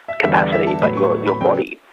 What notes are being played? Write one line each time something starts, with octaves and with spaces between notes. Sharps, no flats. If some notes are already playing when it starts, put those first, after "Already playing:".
E5
E2 D3 G3 B3 E5
D5
E5
A5
A2 F#3 B3 B5
C#6
C#6
B5
C#3 F#3 B3 G5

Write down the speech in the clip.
capacity, but your your body.